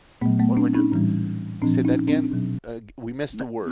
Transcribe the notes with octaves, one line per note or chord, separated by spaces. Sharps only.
A#2 F#3 A3 B3
A3 B3
C4 D4
C#4 D#4
A2 E3 G3
A#2 F3 C4 D4
C#4 D#4
C4 D4
B2 F#3